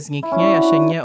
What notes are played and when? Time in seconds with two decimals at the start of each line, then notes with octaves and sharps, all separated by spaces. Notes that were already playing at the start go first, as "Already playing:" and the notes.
0.23 E4
0.32 C#4
0.39 D4
0.46 E4
0.54 F#4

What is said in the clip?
zniknie. Ja się nie